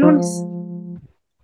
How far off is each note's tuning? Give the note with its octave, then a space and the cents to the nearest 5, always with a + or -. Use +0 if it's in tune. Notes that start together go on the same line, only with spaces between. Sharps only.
F3 +0 G#3 +0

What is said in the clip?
lunes.